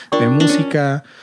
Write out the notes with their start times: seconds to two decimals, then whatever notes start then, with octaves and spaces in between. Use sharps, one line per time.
0.12 D4 F4 A#4 D5 G5 C#6
0.40 D4
0.49 C#4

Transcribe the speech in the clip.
de música.